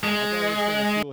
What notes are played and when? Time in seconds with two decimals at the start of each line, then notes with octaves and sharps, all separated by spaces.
0.04 G#3